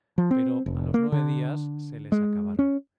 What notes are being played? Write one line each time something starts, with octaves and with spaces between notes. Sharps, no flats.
F3
C4
F1
A#3
D3
G#3
C#4